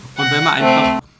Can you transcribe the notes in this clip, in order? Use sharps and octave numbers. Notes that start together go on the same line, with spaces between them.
F#5 A#6
A3 C4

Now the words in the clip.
Und wenn man einfach